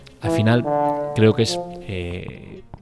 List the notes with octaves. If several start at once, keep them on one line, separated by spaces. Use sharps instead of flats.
E3
D3
F3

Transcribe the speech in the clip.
al final, creo que es eh,